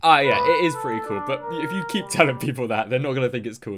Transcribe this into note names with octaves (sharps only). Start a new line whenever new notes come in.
B4
A4
D4
A#4
G3